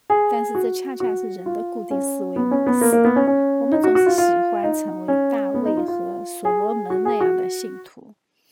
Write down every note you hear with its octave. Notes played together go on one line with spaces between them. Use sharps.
G#4
F#4
F#4
F4
C#4
B3
C#4
B3
A#3
A#3
B3
C#4
C#4
D#4
F#4
F#4
F4
F4
D#4
C#4
B3
D#4
F4
F4
G#4
F#4
G#4
F#4